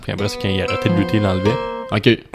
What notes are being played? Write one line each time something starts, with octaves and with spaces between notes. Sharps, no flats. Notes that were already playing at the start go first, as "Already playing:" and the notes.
B3
C5 E6 D7
F3
A#3 E5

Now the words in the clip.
Puis après, c'est quand il arrêtait de lutter, il l'enlevait. Ok,